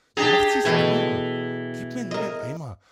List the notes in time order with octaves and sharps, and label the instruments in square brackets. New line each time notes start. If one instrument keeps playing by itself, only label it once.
[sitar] D4 G4 G#4 [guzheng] A#5
[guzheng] B2 A3 G#5 [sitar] E3
[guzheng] A#4 D#5